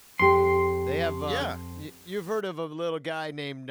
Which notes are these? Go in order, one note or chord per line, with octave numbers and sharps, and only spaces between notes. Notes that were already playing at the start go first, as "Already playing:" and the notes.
F2 G4 C6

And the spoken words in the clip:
They have. Uh, Yeah. y- you've heard of a little guy named.